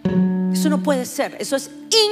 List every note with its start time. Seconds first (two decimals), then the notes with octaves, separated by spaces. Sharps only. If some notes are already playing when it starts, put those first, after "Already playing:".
0.05 F#3